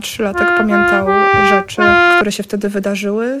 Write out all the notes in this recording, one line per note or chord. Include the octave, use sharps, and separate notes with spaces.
F4
F4
G4
F4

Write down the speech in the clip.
trzylatek pamiętał rzeczy, które się wtedy wydarzyły.